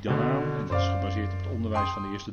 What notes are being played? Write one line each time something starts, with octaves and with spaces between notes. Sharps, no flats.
B2 D3
F#2 C5 D5 F5
G5 C6 D#6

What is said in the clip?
dan aan, en dat is gebaseerd op het onderwijs van de eerste